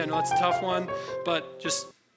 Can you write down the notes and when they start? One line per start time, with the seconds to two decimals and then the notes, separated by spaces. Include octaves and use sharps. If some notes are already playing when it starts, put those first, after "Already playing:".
Already playing: C3 F3 C4 D#4
0.13 G#5
0.31 G5
0.51 F5
0.70 D#5
0.88 C#5
1.08 C5
1.27 C#5
1.65 C#5